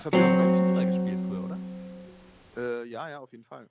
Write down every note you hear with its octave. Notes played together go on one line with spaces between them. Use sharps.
F#3 C4